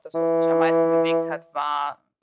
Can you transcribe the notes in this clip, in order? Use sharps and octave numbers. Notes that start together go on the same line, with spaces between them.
E3